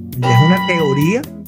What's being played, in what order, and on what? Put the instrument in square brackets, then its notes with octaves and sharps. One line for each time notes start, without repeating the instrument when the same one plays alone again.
[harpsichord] F#3 G4 A#4 [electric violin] B5